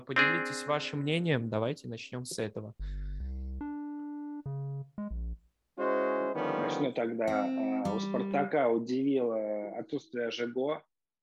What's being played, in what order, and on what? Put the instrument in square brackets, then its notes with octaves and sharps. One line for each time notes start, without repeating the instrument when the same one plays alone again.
[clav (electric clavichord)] C4 D4 G#4
[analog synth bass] G1
C2
D4
C#3
G#3
A#1
[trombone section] G#3 C#4 E4 F#4 C5
D3 D#3 F3 G3 B3 C#4
[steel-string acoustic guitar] C4
G3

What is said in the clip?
Поделитесь вашим мнением. Давайте начнем с этого. Начну тогда. А, у «Спартака» удивило отсутствие Жего.